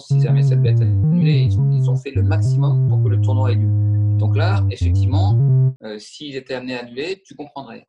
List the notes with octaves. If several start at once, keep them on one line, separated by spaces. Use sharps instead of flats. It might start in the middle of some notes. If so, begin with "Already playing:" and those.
C#3
C#3
C3
A#2
G#2
G2
D#3
F3
D#3
C3
G2
C#3
C3
G2
G#2
C3
C#3
C3
A#2
G#2
G2
F2
G2
G2
A#2
C#3
C3